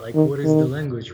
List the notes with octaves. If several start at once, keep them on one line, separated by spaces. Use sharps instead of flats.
D#3
D#3